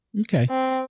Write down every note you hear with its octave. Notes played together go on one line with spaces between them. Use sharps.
C4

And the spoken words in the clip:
Okay.